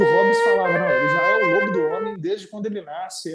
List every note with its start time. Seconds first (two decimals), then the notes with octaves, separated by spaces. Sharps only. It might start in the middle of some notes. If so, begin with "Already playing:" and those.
Already playing: A#4
0.64 C5
0.75 D5
0.87 C5
1.73 A#4
1.91 A4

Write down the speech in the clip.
o Hobbes falava, não, ele já é o lobo do homem desde quando ele nasce,